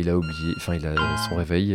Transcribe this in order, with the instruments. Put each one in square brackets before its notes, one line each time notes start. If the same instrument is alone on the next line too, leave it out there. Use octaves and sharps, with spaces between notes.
[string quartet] F6
[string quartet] A2 G6 [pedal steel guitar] G#5 C6 F6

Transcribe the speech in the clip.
il a oublié, enfin, son réveil